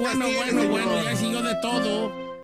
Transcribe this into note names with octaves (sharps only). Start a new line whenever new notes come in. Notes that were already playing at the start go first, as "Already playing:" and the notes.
Already playing: C5
F3 B3 D4
D5
F3 C4
E5
F3 C4 D5
C5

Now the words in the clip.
bueno, tiene, bueno, señor. bueno, ya siguió de todo.